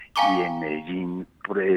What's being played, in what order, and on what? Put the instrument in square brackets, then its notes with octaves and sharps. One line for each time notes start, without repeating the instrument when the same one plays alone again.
[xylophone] F5 G5 G#5 A#5 C#6 D6